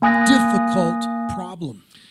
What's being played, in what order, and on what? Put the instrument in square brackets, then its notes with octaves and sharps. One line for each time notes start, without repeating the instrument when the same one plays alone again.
[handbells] A#3 G#5 D#6 F#6 A#6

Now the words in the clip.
difficult problem.